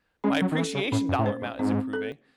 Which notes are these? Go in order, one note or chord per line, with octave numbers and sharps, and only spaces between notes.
G#3 C#4
F#3
D#3
E3 A4
C#3
A2 C#4
F#2
A2
G#2 C5
G#2
G#2 C4
A4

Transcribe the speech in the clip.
my appreciation dollar amount is improving,